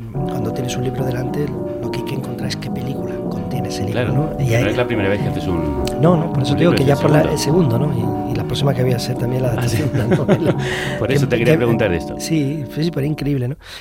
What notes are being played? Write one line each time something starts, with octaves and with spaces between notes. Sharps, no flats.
F2 D3 F#3
F#2 F3 B3 D4
G#2 F#3 B3
D2 D3 F3
F#2 D#3 G#3
A#2 F#3 D4 F4 A#4
B1 A#2 F3 A#3 D#4
F#2 D3 G#3 B3 F4
G#1 G#2 D#3 G#3
F1 F2 D#3 G#3 B3
B1 A#2 F#3 A#3 D4
F#1 F2 F3 G#3 B3
F#2 D3 F#3 B3
F2 F3 G#3 B3
D2 D3 G#3 B3 D4
F1 F2 D3 F3
A#2 F#3 B3 D#4 F#4
B1 B2 G#3 D#4
F1 D#2 D3
A#2 F#3 A#3 D4
B2 G#3 D4 G#4
D#2 D3 G#3 D#4 G#4
D2 D3 G#3
F1 F2 D3 F3 G#3
B1 A#2 F3 A#3 D4
B1 B2 A#3 D#4 G#4
F1 F2 D#3 A#3 D4
F#1 F2 D#3 F#3
D2 D3 G#3 D#4 F#4
D#2 D#3 F#3
F#1 F2 D3
F#2 D3 G#3
A#2 G#3 B3 D#4
F#1 F2 D3 F3 G#3
A#2 G#3 D4 F4 A#4
A#2 F3 G#3 B3 D#4
B1 B2 G#3 D#4
D2 D3 F#3 D4 F#4
F#2 D3 G#3 B3 D4
F#1 F2 D#3 G#3 B3
D2 D3 G#3
D3 F3 G#3 D#4